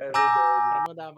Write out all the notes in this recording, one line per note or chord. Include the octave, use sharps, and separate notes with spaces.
G#5 A#5 D6 E6 G6 A#6